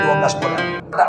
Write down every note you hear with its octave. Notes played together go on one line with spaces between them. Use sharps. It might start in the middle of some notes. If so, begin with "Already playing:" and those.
Already playing: G3
E3
F3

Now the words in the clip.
12 bulan. Ada